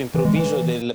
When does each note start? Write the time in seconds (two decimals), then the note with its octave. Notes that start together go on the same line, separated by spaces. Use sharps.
0.14 E3
0.25 G#3
0.36 E3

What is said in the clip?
improvviso del